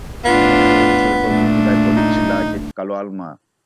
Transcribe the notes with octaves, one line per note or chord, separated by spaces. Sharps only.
A2 B3 D4 F4
A#2 A3 D4
D#4